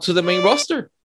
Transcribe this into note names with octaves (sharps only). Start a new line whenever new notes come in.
D5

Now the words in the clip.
to the main roster.